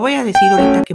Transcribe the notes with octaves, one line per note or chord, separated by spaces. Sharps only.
G5
A3 C#4 F#4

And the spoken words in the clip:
voy a decir ahorita que